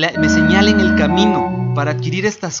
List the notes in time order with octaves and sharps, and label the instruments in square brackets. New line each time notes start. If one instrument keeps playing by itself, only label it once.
[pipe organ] E2 G3 A3 D#4 D#5 F#6
F#3 F4 F#5 A5
B2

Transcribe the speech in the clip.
me señalen el camino para adquirir estas